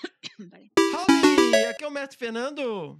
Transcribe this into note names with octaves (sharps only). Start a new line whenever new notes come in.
E4 G4
C#4 E4
D4 F#4
E4 G4
C#5 E5